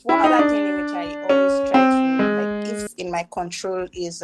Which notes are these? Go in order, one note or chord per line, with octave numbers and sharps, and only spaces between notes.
E4
D#4
D4
C#4
C4
G#3